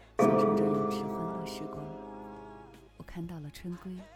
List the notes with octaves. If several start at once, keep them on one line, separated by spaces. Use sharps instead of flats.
G#2 C3 E4 G#4 A4 C5 F5 D6